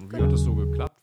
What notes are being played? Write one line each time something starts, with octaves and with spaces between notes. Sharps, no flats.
D#2 C#3 F#3 G#4